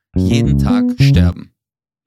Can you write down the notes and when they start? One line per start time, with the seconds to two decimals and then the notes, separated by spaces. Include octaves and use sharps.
0.16 F#2
0.31 A#2
0.45 C#2
0.70 B3
1.00 C#3
1.15 F2